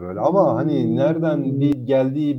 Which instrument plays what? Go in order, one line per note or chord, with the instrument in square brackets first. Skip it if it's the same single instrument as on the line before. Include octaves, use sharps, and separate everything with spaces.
[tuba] E3
C#3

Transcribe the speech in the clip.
böyle. Ama hani nereden bir geldiği